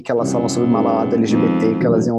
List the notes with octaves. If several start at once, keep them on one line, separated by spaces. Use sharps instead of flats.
F#2 C3 E3 G3 C4
G#3 C4 D#4 G#4 B4
F2 D#3 G#3 B3 D#4
E2 B2 F#3 A3 D4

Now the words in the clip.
que elas falam sobre uma balada LGBT que elas iam